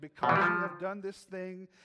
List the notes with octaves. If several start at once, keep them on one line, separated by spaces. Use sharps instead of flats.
B2
E3
G3
F3